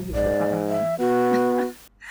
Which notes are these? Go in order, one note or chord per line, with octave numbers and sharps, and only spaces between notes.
G#2 D5
E5
B3 F#4